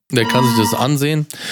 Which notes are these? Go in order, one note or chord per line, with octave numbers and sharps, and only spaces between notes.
A#3 A#5 B5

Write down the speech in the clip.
der kann sich das ansehen,